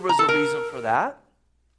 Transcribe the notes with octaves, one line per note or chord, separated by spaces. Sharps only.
A#5
A4
A#4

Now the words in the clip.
was a reason for that.